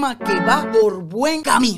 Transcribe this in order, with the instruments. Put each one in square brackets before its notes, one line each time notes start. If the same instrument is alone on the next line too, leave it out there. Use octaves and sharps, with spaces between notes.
[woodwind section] F#3 C#4 A4 [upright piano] A3
[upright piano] A3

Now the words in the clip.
que va por buen camino?